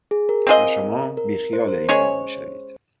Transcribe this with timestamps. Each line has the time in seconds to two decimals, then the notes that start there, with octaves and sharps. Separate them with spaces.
0.11 G#4
0.29 A#4
0.47 C4 F4 G#4 D#5
1.17 A#4
1.53 C5
1.61 A#4
1.68 C5
1.89 G#3 C#4 G#4 C#5